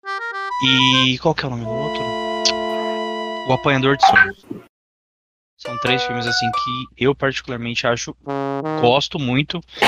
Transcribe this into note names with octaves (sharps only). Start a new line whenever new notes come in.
G4
A#4
G4
B5
A#4
B5
C5
A3 F4 E5 B5
D5
B3
F#5
D6
C#3
D#3